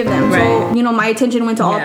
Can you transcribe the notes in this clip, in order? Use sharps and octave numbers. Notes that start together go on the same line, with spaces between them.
C3 C5
D#3 C5
A#2
F3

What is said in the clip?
of them. Right. So you know my attention went to all yeah.